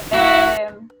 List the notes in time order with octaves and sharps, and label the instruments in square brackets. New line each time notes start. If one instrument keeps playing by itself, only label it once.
[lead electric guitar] E4 [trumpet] F#4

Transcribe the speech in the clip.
é,